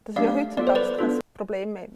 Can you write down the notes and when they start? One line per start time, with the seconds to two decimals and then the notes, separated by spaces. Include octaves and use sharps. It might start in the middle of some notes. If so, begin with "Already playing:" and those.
0.16 A3 D4 G4 D5 F5
0.57 B3 F4 A4 D5
0.67 C5
0.75 B4 D5
0.99 B3 D4 F4 A4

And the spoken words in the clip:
Das ist ja heutzutage kein Problem mehr.